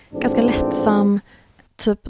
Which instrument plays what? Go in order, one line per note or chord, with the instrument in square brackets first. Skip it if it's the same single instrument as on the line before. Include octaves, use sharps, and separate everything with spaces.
[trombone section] A1 G#2 F3 C4 D4